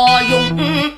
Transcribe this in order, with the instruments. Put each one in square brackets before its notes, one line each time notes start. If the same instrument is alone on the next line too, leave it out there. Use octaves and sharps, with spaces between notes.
[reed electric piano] E3 [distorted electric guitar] B4
[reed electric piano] E3
E3